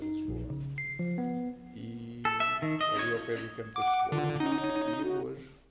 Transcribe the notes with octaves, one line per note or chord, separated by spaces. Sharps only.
D#4
A#1
C#3
C7
F3
B3
A4
E5
D#3
D#5
C#5
F#5 D6
D3 F4
C#4 D#4
C#5
F#4